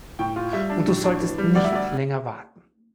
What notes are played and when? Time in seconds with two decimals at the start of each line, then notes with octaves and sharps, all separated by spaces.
0.19 A2 G5
0.36 F4
0.53 G3 E5
0.70 D4
0.87 A2
1.04 D4
1.21 E3
1.38 G3
1.55 D2 D5
1.65 E5
1.72 D2 D5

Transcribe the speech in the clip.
Und du solltest nicht länger warten,